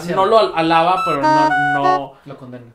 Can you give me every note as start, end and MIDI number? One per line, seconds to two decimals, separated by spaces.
0.97 1.15 88
1.23 1.48 63
1.50 1.77 78
1.83 1.96 66